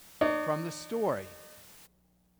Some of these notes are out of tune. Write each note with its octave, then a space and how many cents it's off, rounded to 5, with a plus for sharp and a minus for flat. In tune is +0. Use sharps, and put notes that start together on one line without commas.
D#4 -40 C#5 +40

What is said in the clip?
from the story.